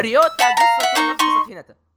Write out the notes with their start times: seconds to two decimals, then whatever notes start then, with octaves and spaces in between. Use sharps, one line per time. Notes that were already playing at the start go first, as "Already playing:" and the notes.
0.22 E6
0.39 E5 F#5 A5 B5
0.57 F5 A#5
0.80 E5 F#5
0.95 A#3 D#4 A#5 C#6
1.19 D#4 C6 C#6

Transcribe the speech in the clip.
ريوتا قصته نفس قصة هينتا